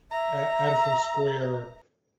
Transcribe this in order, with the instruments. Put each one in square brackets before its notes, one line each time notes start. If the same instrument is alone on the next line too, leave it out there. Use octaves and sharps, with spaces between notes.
[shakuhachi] E5 [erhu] A#5